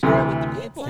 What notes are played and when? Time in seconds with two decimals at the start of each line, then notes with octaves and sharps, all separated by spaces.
0.03 D2 C3 E3 A3